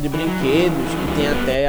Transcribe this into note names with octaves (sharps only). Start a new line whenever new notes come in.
E3
F#3
C#3 E3
C#3 E3
D3 F#3
E3 G3
F#3 A#3
G3 B3